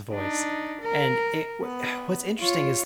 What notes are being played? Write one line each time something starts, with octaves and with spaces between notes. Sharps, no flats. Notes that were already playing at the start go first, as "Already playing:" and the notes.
D4 D#4
A#4
B3
F4 C#5